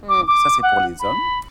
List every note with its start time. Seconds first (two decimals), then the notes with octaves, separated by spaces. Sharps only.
0.09 D6
0.27 D6
0.63 F#5
1.00 B5